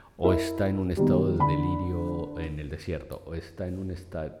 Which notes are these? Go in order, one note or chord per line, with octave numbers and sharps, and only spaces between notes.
E4 A#4 D#5
B2 D#3 G3
D3 D4 B5